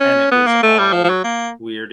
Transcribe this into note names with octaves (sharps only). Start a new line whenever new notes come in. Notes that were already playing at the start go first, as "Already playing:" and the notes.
C#4
B3
A#3
A3
G3
F3
F3
F#3
A#3